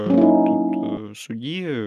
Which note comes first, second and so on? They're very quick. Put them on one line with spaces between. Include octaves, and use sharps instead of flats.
F#3 C#4 A#3 E4 D#4